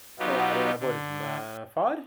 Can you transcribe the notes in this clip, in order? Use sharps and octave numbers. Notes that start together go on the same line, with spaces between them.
F#3 B3 D#4 F4 G4
D3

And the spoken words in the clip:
Han er eh, vordende far.